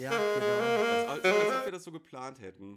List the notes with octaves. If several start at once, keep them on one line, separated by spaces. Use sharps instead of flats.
A#3
G#3
G#3
A#3
G#3
A#3
F#3
G#3
C4